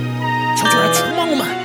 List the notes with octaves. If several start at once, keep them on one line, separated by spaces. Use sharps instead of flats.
A#5
E3 D5 G6 G7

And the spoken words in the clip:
求主来触摸我们，